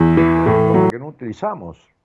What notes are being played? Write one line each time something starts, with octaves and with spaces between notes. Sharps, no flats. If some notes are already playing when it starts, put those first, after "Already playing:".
Already playing: E2 E4
E3
A2
F#3